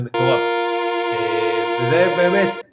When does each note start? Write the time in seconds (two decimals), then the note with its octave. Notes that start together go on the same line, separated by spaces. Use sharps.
0.14 F4 A#4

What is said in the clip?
מטורף. אה, וזה באמת,